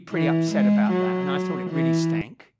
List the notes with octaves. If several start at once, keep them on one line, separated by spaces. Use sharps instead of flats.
E3
G#3
F#3
E3